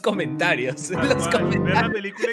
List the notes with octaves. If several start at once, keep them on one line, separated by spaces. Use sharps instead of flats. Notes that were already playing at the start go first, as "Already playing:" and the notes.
D3 D#3
C#2 F#2 B4
G1 F3 D#4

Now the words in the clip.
comentarios. tal Los cual, comentarios. ver la película